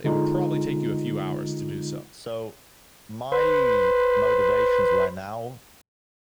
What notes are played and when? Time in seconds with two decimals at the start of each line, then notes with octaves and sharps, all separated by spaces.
0.04 D3 G#3 D#4 F4
3.32 B4 C5